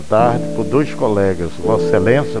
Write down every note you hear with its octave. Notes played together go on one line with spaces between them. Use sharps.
E3 A3 D4
E3 B3 D4 A4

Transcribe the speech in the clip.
tarde por dois colegas, Vossa Excelência,